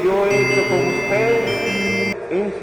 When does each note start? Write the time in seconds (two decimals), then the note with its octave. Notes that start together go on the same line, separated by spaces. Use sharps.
0.11 A3
0.30 C3 C7 E7
0.50 D4
0.70 C3
0.89 A3
1.09 C3
1.28 D4
1.47 A2 D7 G7
1.66 G3 C7 E7
1.86 A2 C7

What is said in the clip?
yo he hecho con ustedes es